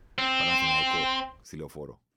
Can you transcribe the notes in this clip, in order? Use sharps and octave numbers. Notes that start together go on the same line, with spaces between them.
C4